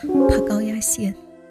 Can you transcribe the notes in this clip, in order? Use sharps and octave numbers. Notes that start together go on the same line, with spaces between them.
D4
F#4
C#4
C5
G#4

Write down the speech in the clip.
怕高压线，